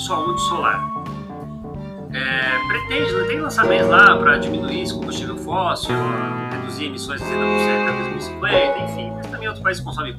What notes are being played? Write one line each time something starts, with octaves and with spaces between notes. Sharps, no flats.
C#6
C6
A#4
D#2 F#3 E4 G4 A#4
B2
G#3 F#4 C5
G#4 B4 C#5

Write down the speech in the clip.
só 1% de solar. É, pretende, tem lançamentos lá para diminuir esse combustível fóssil, reduzir emissões de 60% até 2050, enfim, mas também outros países consomem